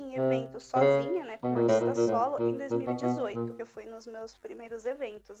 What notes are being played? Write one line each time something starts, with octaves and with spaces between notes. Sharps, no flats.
C3
C3
C#3
B2
A#2
A2
A#2
A#2
A2
A#2
A#2
B2
B2
A#2